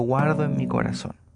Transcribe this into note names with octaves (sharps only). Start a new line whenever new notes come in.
B1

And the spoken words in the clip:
guardo en mi corazón.